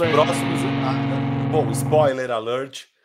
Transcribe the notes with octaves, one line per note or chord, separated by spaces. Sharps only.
A#2 C#3